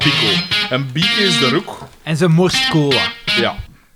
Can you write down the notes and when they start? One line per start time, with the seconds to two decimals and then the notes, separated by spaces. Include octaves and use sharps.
0.02 C#3
0.14 D#3
0.27 F3
0.52 G#3
1.02 A#3
2.54 C4
2.92 A#3
3.29 G#3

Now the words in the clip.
Pico. En Bieke is de roek. En ze morst cola. Ja.